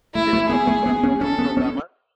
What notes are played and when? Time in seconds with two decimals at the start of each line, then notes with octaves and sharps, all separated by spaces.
0.15 A3 E4
0.33 A3
0.50 B3 G#4
0.67 A3
0.86 B3
1.03 C#4
1.21 C#4 A4
1.38 B3
1.57 C#4